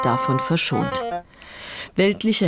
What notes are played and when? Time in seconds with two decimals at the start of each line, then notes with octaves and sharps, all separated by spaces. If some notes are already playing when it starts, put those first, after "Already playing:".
Already playing: C4
0.72 B3
0.81 C#4
0.91 C4
1.01 A#3
1.11 F3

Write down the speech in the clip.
davon verschont. Weltliche